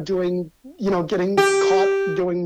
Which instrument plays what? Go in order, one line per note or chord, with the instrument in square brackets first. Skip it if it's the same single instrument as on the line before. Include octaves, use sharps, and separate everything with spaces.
[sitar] G4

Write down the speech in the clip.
doing you know getting caught doing